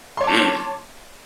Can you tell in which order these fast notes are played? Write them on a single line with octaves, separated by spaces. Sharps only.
C6 C#5 D6 A5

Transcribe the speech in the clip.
：“嗯，